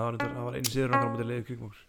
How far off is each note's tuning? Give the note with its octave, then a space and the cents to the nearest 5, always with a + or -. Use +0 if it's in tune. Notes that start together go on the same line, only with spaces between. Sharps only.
C#4 +45
C#4 -25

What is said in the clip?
það var, það var einu síður okkar út í liði kringum okkur.